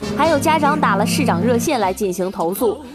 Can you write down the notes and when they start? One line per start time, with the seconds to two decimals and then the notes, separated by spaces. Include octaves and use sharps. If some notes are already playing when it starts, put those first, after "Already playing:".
Already playing: D#2 C#3 E3 G#3
0.31 G#2 F3 A#3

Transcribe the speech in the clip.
还有家长打了市长热线来进行投诉。